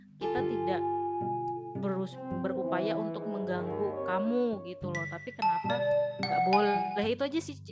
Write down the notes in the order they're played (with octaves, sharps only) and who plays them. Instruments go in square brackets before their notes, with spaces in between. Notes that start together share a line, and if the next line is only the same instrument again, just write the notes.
[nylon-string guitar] F4 G4 A4 [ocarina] G#5
[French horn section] C4
E3
G#2
D#2
C#5
[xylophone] B6
A5
D5
F#5
G#5